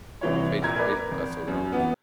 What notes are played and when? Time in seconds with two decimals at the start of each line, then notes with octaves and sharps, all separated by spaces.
0.21 C2 E3 C#5
0.62 A#1 A#2 A#5 G#6
0.76 A#4 B4 D5
1.11 G#1
1.47 F#2
1.72 E3 B3